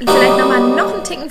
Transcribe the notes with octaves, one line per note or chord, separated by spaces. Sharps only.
F#3 G3 A#3 B3 D#4